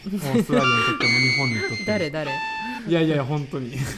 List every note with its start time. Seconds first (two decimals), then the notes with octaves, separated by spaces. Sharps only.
0.59 D6 F6
1.00 C7 C#7
1.49 C7
2.25 A5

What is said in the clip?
オーストラリアにとっても日本にとっても。誰誰？いやいや本当に。